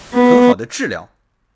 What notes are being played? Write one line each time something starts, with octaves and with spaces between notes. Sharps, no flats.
B3